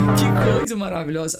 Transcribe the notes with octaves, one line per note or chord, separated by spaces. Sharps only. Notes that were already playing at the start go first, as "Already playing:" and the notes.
Already playing: A#2 D3 G3 D4
C3 D#3
D3
C3 D#3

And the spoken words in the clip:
Que coisa maravilhosa!